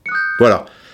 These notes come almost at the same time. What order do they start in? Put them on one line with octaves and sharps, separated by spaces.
C#7 F#6 D#6 G6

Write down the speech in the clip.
Voilà.